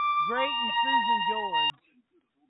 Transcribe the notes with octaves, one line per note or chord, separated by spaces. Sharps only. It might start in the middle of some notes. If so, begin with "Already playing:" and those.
Already playing: D6
A#5
A#5